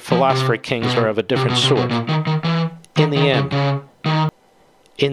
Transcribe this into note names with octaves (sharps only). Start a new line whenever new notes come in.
F3
C3
B2
C3
B2
C3
B2
A#2
D#3
D#3
E3
D#3
D#3
C#3
C#3
D#3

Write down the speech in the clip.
philosopher kings are of a different sort, in the end, in